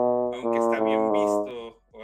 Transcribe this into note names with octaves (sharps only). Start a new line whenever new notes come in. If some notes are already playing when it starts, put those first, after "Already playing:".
Already playing: B2
A#2
A2
G#2